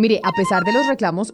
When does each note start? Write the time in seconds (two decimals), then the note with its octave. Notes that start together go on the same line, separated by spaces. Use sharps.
0.23 C6
0.33 A#5
0.44 C6
0.54 F6
0.64 A#5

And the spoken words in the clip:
mire, a pesar de los reclamos,